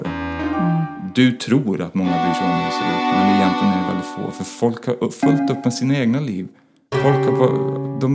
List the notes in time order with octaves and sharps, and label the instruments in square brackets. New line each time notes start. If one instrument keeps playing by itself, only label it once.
[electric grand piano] E2 [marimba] C#4
[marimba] D4 [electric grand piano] D#4 F4
[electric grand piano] G5 [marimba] D6
[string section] B3 D4 F#4
[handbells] C#4 F5
[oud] C#3 G4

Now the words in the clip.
det. Mm. Du tror att många bryr sig om hur du ser ut. Men det egentligen är det väldigt få. För folk har fullt upp med sina egna liv. Folk har, bara- de